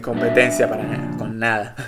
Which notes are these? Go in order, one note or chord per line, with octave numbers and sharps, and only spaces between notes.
G3 B3 D4 F4 F#4 E5
D#2 A#2 C#3 F3 D4